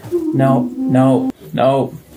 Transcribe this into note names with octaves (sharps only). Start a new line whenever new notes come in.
F4
E4
D#4
E4
A#3
B3
B3
C4